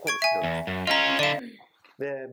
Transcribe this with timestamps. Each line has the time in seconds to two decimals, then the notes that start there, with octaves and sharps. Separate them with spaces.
0.07 C#6 G#6 D7
0.22 E5 G#5
0.43 E2
0.67 F#2
0.87 C#4 F4 D#5 A#5
1.19 D3 E4 D5 F5